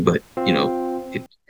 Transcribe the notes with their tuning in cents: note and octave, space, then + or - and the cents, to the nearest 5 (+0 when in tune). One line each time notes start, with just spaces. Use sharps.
C4 +0 F4 +10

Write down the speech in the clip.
But you know it